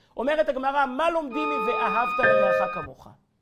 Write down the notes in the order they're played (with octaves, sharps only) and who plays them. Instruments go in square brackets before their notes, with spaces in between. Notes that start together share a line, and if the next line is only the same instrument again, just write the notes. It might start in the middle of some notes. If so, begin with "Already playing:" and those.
[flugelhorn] A4 [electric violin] D#6
[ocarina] C5 [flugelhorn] D#5 [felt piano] G6 A6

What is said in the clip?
אומרת הגמרא, מה לומדים מ"ואהבת לרעך כמוך"?